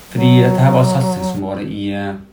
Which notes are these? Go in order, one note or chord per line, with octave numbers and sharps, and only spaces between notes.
F#3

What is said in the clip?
Fordi dette her var satsingsområdet i,